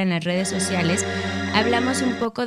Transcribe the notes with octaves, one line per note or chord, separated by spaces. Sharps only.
F#2 G3 F5 G#6 A#6 B6